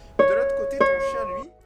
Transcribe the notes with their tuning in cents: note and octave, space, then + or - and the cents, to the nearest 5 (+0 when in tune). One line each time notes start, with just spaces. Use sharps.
C#5 -10
C#5 -30